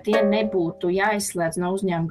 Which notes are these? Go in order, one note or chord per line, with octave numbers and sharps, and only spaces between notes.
G3 C#5 D#5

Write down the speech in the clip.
tie nebūtu jāizslēdz no uzņēmuma